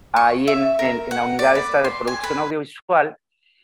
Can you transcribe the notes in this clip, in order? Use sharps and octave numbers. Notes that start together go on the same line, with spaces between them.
C#6
E5
A#4
F#5
D5
B4
C6
G#5
B4